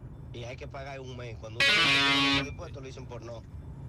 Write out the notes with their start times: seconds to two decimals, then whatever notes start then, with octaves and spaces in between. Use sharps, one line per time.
1.61 C#4
1.69 G#3
1.77 E3
1.85 C#3